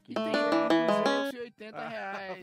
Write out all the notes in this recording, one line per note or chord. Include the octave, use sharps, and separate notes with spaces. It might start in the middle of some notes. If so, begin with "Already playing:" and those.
A3
D4
E3
E3
G#3
C#4